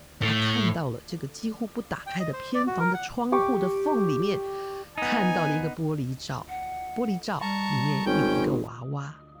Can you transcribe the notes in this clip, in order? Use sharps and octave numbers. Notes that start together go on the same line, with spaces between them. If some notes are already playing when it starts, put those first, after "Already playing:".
A2
G5
D#5
C5
D5
F#4
A#4
F#5
G4 C#6 D6
B3 D#4 G#5
F#5
G3 A5 A#5 C#6
G#1 C#4 G5 G6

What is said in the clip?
他看到了这个几乎不打开的偏房的窗户的缝里面，看到了一个玻璃罩。玻璃罩里面有一个娃娃，